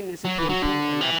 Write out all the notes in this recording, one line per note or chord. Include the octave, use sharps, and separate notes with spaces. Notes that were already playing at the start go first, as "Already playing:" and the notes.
F#3
E3
F#3
D3
E3